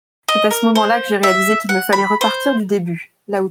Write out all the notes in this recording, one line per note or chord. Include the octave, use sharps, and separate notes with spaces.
D#5
A#4
C5
E5
F#5
B5
C5